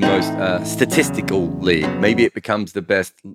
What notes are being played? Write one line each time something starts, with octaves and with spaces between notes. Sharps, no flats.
A2 E3 A3 C4 D#4
E2 C#3 F#3
F2 C#3 F#3 B3